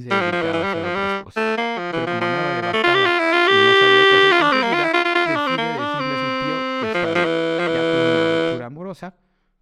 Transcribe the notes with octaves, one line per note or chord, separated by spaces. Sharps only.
G3
F3
F3
E3
E3
G3
E3
F3
G3
A3
A#3
F3
E3
F3
F3
F3
A3
F4
G4
F4
E4
F4
G4
F4
D4
C4
A#3
F4
E4
F4
F4
F4
E4
D4
C4
A#3
D4
C4
A3
F3
E3
F3
E3
F3
E3